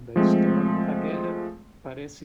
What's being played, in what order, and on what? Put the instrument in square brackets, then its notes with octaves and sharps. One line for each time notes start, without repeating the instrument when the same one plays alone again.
[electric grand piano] F3 G#3 A3 C4